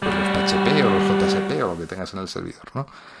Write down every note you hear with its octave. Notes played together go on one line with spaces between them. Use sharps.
G3 F#4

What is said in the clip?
Pues los PHP o los JSP o lo que tengas en el servidor, ¿no?